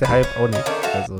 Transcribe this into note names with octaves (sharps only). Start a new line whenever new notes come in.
B4
C#4
C#4 D#5
D#3 A3 C#4 D4
F#4 A4 E5 F5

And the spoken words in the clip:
der Hype auch nicht. Also,